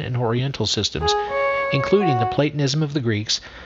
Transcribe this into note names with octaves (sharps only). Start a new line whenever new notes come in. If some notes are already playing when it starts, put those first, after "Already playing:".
G#4
C#5
F#4